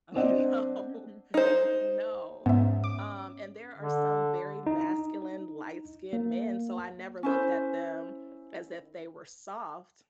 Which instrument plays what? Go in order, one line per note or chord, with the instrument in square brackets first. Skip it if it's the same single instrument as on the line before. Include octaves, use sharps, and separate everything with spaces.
[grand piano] C4 D4 D#5 F#5
[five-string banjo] D#4 C5
[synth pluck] G#2 [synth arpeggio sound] B3 E5 [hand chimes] C#4
[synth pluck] D6
[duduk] D3
[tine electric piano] D#4
A#3
[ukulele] C#4 E4 C5